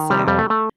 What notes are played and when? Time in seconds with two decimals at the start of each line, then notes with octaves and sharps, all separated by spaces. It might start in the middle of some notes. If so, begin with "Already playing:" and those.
Already playing: D#3
0.10 C3 G3
0.27 F2 G3
0.39 A3
0.50 A3